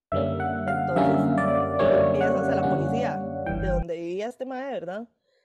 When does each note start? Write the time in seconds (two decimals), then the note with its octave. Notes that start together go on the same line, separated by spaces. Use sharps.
0.12 F#2 D3 G3 A#3 C#4 E5
0.40 F#5
0.68 F5
0.96 F#2 D3 G3 A#3 C#4 E5
1.38 D5
1.79 F#2 D3 G3 A#3 C#4 C#5
2.21 F#5
2.63 F#2 D3 G3 A#3 C#4 F#5
3.46 G1 G2 E3 G5